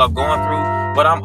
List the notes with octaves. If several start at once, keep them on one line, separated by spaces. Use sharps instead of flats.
F4 E5 A#5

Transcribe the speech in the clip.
are going through, but I'm